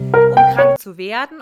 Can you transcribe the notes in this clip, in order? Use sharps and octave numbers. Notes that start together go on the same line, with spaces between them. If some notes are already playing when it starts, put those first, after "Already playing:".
Already playing: C3 G3
A#4
G5
C#5